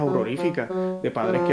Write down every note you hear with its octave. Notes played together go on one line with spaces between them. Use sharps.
F#3
F3
F#3
F#3
F3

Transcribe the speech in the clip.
horroríficas de padres que